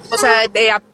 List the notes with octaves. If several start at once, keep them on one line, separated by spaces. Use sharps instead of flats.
A#5
G#4
A4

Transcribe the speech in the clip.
O sea, eh,